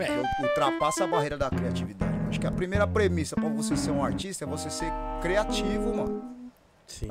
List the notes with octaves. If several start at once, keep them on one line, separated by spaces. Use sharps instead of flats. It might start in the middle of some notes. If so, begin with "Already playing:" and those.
D4
G5
D5
E4
C6
E4
A4
F2 B2 F3
D#1 E3 G#3
F2
A3
F#1 C2 C#4 D4
F2 D#3 C4
D1 A5
G#3 B3